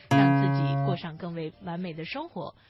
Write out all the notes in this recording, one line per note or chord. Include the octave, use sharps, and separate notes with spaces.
C#3